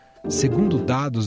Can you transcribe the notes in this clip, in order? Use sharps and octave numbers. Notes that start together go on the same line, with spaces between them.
F1 D#2 D3 G4
G#4
F4
G1 F2 D#3 G4